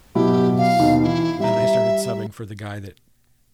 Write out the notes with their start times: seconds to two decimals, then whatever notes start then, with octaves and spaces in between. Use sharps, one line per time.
0.15 B2 F#3 E4 G4
0.58 F5
0.79 D#2 B2 D#3
1.03 E3 E4
1.40 G3 E5 A#5